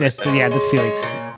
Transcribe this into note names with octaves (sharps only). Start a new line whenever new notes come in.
D#5
G#3 C#5
G#3
G#3 C#5
A#2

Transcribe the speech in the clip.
That's uh, yeah, that's Felix. You know.